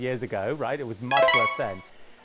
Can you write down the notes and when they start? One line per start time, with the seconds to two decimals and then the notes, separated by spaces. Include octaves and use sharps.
1.11 G#5
1.17 E5
1.22 C5
1.28 B5
1.34 C#6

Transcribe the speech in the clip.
years ago, right? It was much worse then.